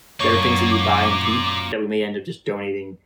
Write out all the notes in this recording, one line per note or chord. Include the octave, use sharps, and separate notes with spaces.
F#2 A3 A#3 F4 C#5 C#6 D6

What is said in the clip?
There are things that you buy and keep that we may end up just donating.